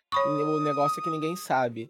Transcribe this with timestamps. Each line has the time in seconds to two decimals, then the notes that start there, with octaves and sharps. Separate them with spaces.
0.12 C#5 B5 C#6 D#6